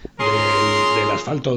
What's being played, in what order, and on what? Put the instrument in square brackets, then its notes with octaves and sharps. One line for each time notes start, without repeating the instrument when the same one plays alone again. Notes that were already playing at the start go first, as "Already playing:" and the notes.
[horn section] C#4 F4 G#4 A#4 C6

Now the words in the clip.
del, del asfalto